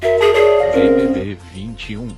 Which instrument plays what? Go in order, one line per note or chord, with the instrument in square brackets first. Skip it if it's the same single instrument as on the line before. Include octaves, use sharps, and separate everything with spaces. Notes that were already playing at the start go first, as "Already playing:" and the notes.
[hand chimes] F#4 A#4 [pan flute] E5
[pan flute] G#4 [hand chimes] A5
[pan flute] G#4 [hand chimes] C#5 D5
[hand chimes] F5 A#6
[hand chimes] C4 C#4 C5 [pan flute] A#4